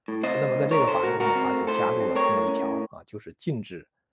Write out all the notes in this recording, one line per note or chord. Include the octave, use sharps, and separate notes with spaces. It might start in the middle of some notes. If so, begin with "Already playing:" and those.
A2
C3 C5 D#5
C#2
D#3
C#2 A#4 C#5
C3 A4 C5
C#2 F#4 A#4
F#3 F#4 A#4
C4
A3
A2 A4 C5
F#3
C4
A3 A#4 C#5
A2
C#4
A2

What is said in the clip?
那么在这个法案中的话，就加入了这么一条啊，就是禁止。